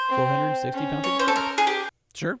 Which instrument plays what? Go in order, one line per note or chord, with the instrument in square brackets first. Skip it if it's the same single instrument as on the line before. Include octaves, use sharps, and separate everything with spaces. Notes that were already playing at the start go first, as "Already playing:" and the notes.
Already playing: [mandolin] C5
[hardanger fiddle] C4
C#4
[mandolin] C#5
C5
A4
A#4
G#4
G4